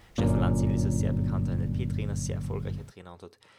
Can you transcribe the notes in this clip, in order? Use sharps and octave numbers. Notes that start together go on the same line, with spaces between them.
G1 F#2 A#2